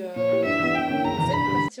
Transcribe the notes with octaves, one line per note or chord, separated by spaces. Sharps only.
A#2 C#5
A#3 E4 G4
G2 E5
E3 B3
G2 G5
D3 A#3 C#4 E4
F#1 A#5
E2 B2
G2 B5
D3 G3